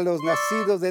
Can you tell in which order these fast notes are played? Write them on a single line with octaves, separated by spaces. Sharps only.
C6 C#6 D5 E6